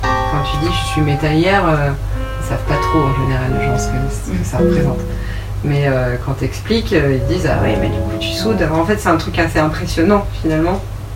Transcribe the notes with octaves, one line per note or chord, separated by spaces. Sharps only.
C4 G4 G5 A5 A#5 C#6
C4
F#4 A#4
G#3 F5
F3 G#3 F4 B4
F#2 C3 C#5
E2 G2 G#3
E4
F#3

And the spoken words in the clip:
Quand tu dis je suis métallière, euh, ils savent pas trop en général les gens ce que, ça représente. Mais quand tu expliques, ils disent Ah oui, mais du coup tu soudes. En fait, c'est un truc assez impressionnant finalement.